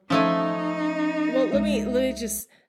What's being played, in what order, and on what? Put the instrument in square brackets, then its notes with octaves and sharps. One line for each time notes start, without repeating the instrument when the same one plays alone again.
[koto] F3 A3 G#5 [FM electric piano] C#4 [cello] D#4
[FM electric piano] C2 G#3 E5